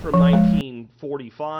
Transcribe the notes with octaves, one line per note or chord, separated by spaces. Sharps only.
F3
G#3